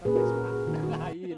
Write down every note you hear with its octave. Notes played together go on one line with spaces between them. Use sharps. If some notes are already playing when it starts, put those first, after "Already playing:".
A#2 A#3 C#4 G#4 B4
F#4 A#4
F#4
F#4
G#4
D#3 A#3 D#4 F#4
F#4